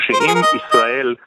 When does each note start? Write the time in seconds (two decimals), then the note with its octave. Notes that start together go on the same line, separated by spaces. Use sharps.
0.13 C5
0.20 A#4
0.27 G#4
0.35 A#4
0.42 D#5
0.71 D#5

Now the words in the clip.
שאם ישראל